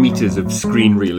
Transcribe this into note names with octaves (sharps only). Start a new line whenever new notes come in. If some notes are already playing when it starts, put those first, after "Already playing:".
Already playing: F#3
A2
A1
A2
A1 G#3
G#2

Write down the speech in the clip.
meters of screen real